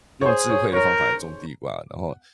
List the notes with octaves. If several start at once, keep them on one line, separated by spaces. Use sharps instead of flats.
C#5
G#4 C5
C#5
A#4 C#5